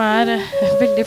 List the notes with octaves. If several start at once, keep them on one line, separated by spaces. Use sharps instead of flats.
G4
C#5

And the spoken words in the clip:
er veldig